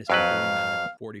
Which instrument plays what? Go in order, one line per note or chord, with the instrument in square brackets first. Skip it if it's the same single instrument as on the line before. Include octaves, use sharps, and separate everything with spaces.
[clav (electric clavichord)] F2 F#3 B4 [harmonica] F5